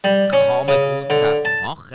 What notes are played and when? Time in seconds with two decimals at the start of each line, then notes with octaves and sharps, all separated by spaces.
0.04 G3
0.33 C#4
0.68 C#3
1.10 D3
1.45 A5